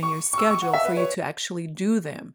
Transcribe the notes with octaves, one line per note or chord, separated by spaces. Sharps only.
C#6
C#6
E6
C#6
F#5
E5
B4
C#5